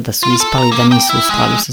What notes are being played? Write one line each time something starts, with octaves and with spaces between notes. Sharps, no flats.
F4
A4
A#5
A#3
G5
E4
G#3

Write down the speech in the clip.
da su ispali i da nisu u skladu sa